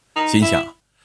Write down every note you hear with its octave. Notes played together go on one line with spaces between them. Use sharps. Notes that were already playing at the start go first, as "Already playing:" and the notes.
D#4
E4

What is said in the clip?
心想，